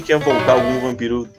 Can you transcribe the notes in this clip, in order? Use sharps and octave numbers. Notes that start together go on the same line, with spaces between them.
C#4
D#4
F#3
F3
A3